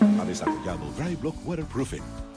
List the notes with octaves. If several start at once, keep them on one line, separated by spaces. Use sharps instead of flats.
G#3
D#4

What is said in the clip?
ha desarrollado Dry Block Waterproofing,